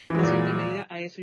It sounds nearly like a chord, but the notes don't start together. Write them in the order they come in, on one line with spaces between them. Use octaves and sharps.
E3 G#3 F#3 A#2